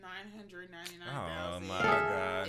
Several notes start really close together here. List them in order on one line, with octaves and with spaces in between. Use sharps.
F5 A4 G#4 E5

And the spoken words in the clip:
nine hundred ninety nine Oh my God!